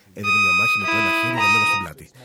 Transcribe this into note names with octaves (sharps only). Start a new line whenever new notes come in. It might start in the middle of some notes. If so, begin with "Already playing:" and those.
D#6
E4 D#6
A#5 D#6